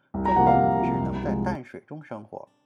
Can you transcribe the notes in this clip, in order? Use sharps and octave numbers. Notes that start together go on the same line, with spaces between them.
C2
A#5
C3 F3 A#3 F#5
F5
C2
C3 F3 A#3
C2
C3 F3 G#3